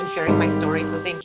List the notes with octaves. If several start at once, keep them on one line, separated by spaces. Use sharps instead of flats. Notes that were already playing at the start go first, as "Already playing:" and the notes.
Already playing: G4
G#1 G#2 D#3 G3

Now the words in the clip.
and sharing my story. So thank